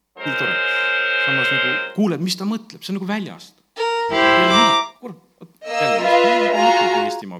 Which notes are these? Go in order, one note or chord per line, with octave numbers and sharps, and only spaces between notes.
F#3 G#3 C#4 A#4 C5
A#4
E4 G4 C5
A#5 D6
A#3 D#5 E6
F4 B4 D#5 E5
F4 F#4 G#4 A#5